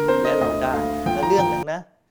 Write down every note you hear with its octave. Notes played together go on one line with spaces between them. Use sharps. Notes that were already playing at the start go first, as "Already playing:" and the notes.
Already playing: D3 A#4
C4 C5
D#5
D2 D#5
D2 F5
F3 G5
A#5
F3 G5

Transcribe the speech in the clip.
และเราได้สักเรื่องหนึ่งนะ